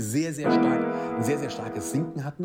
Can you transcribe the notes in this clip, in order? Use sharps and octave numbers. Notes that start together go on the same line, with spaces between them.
E3 G#3 A#3 B3 E4